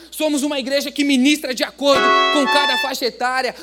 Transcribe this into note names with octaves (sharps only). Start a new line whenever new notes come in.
C#4 F#4 G#4 E5
A5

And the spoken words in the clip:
Somos uma igreja que ministra de acordo com cada faixa etária.